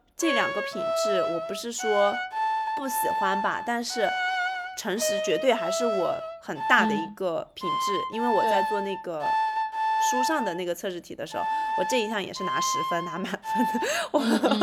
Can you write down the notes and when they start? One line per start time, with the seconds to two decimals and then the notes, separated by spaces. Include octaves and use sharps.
0.22 C#5
0.75 E5
1.80 F#5
2.33 A5
2.86 A5
3.92 F#5
4.98 D#5
5.51 E5
6.57 A5
7.63 C6
8.16 A5
9.22 A5
9.74 A5
11.33 A5
12.39 C6
13.45 A5